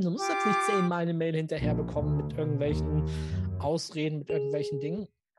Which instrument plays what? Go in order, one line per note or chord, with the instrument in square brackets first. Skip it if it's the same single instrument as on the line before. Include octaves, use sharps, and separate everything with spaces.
[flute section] F4 G4 D6
[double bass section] A#1
D2
B2
D#2
F#2
[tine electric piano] G#4